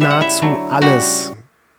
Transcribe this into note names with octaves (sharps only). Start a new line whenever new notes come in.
C#3 G3 E5
F#5
E4 E5
D3 F#3 A3
C#3 G3 F#4 F#5